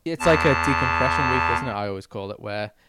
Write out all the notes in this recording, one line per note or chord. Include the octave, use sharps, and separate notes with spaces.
E2 A5